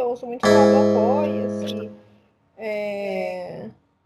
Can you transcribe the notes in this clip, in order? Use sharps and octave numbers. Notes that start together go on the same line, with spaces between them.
G#2 E4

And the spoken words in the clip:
Eu ouço muito falar do Apoia-se. É.